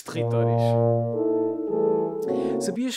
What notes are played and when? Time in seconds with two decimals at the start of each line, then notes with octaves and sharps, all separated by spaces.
0.15 A#2
1.14 D#4 E4 A4
1.68 E3 G3 A3 G#4 A4
2.25 A2 C#3 A#3 C4 C#4 F#4